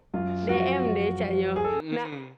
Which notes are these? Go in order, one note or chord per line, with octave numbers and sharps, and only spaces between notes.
F#2 F4
F3 F#4
F#2
F3
G#4
A4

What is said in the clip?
DM deh caknya. Nah, Mm.